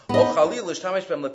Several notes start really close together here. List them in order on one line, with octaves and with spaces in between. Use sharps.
B3 D#5 D#4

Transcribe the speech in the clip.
What